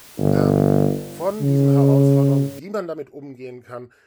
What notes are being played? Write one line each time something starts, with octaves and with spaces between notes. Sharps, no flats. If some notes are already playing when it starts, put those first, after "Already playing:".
G1
C#3